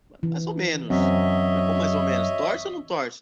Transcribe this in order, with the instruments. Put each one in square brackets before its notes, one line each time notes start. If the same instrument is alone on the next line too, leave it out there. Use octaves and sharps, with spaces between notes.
[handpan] E3
[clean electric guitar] F#2 [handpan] C4 [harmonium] C#5 D#5 E5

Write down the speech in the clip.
mais ou menos. Mas como mais ou menos? Torce ou não torce?